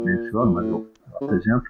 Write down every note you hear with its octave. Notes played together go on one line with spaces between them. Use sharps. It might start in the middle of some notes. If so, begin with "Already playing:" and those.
Already playing: A#2
A#2
A#2
A2
C#3
D3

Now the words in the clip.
menciono, mas eu apresento